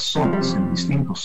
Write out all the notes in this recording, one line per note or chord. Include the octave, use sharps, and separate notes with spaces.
F2
F3
G3
C3
F2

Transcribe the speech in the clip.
zonas, en distintos